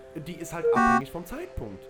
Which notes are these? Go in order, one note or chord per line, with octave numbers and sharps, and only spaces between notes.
A#4
A#3 F#4 G4